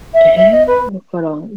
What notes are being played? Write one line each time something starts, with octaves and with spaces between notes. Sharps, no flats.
E5
E5
D#5
B4